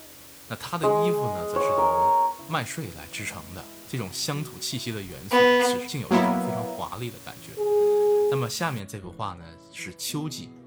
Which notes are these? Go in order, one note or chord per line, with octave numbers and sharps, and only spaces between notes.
G#3
C#5
A#4
B3
F#3 A#3 B3 E4
G#4